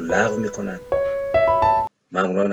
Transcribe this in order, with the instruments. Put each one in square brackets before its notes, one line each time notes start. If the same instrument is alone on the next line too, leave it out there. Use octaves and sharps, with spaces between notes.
[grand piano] B4
C#5
E5
B5
A5